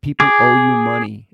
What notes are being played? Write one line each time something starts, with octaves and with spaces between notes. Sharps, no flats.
G#4 D6